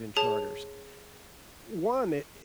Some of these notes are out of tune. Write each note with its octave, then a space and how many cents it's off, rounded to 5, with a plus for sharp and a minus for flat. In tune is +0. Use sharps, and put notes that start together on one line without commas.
G#4 +0 C#5 -10 A5 +0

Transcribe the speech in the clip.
in charters one,